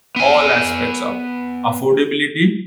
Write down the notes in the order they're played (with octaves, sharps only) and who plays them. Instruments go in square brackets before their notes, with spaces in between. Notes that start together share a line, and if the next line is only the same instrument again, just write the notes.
[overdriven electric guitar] B3 G#5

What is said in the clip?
all aspects of affordability